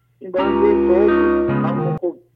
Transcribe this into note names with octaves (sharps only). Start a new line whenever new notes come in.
C#2 C#4 G4 A#5
C#4 D#4
C#3 G#3 B3
D#3